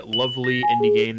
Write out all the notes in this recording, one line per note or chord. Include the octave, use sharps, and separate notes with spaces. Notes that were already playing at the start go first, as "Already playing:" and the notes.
F#7
A#6
G#5
G#4